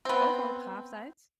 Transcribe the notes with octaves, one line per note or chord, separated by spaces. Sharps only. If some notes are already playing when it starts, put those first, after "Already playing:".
B3 C4